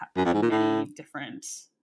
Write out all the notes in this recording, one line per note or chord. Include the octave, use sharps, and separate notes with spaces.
F#2
F2
G#2
A#2
A2